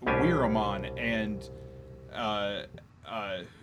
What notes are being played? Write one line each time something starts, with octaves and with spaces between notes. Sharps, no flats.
C2 B2 C#4 D4 G4 G#5